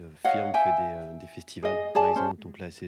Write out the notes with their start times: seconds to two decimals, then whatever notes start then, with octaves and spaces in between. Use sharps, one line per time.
0.24 C#5 D#5 F5 F#5
0.54 E5 G5 G#5
1.63 G#4 D#5
1.95 G#4 D5 A5
2.16 C#4 C5